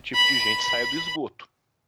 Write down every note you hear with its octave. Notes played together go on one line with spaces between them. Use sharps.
B5
B5